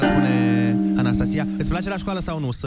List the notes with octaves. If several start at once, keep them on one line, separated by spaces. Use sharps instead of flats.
G3 D4 D#4 F4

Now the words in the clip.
îți spune Anastasia. Îți place la școală sau nu, să